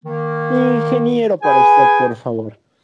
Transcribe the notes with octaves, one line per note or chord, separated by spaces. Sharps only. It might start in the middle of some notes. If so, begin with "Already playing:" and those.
D#3 A#3
G#4 B4 G5 G#5